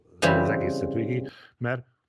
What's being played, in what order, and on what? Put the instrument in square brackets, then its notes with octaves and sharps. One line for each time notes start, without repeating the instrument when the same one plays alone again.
[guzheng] C#3 E3 G3 C4 G4